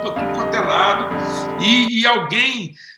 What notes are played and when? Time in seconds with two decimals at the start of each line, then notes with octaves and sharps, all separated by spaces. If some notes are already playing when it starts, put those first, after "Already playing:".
Already playing: F1 D#5
0.16 F2 D3 G3 F5
0.40 D#5
0.63 F1 D5
1.11 F2 D3 G3
1.58 F1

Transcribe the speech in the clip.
para tudo quanto é lado, e, e alguém